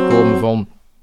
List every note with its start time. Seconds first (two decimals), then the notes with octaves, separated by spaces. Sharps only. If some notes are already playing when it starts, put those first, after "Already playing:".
Already playing: F#3 C4
0.10 C4